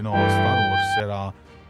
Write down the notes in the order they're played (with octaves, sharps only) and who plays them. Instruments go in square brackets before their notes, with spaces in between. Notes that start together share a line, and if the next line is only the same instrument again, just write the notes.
[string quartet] G2 E3 A3 [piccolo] G5